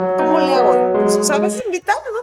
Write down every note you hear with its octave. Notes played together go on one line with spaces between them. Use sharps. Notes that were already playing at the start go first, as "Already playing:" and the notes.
Already playing: F#3
D#4
B3
G#3
G#3